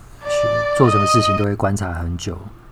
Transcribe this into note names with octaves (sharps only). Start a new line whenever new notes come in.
D5
D#5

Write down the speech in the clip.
是做什么事情都会观察很久，